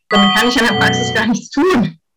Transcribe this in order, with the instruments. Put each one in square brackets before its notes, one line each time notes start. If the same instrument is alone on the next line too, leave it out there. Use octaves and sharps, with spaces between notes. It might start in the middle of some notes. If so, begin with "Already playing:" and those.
[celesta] F#5 C#6 D#6 [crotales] B6 G7
[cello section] F#2 B2 G#3 [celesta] A4 F#5